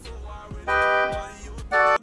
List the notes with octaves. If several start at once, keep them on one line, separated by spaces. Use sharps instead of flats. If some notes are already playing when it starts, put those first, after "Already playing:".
G4 B4 D#5 G5
F#4 A4 D5 F#5